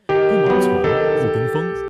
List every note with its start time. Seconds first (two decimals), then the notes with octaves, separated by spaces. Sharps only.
0.09 D#3 G4
0.46 F#3 B3
0.84 D#3 A4